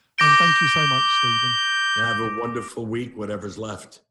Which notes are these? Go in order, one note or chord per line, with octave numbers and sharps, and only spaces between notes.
D6 G6 A#6 D7